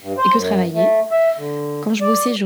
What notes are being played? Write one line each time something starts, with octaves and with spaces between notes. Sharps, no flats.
G2
C5
F#2
A3
E5
D3
D5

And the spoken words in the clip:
et que travailler. Quand je bossais, je